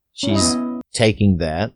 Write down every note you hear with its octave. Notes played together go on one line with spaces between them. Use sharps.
C#4
E4
D#5
B3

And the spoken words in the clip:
she's taking that